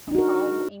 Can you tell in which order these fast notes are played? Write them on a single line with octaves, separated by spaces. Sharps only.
D4 D#4 F#4 A#4